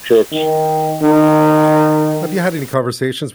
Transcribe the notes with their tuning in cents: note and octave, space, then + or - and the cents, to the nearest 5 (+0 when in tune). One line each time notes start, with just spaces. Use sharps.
D#3 +10
D#3 -20